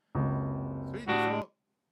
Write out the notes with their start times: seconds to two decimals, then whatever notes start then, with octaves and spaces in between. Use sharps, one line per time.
0.15 F#1 C#2 C3
1.08 A2 D4 F#4 G4 D#6